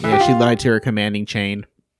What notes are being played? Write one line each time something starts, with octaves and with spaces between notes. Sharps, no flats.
E3
G4
F4